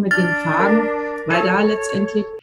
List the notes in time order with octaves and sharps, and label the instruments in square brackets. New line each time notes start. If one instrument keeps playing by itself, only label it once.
[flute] D4 [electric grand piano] F6 [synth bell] A6
[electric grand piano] A#4
[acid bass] A4 [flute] C#5